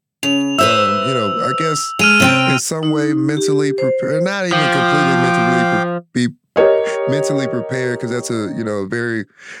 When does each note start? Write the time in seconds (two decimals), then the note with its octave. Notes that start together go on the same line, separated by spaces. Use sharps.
0.23 C#3 F7
0.59 B4 C5 E5 E6
1.99 G#3 F6 D#7 F7
2.20 C3 C4 G5
2.83 D#4
3.37 G4
3.78 C5
4.52 F3 F5 G5 D6
6.56 G4 A#4 C#5 D#5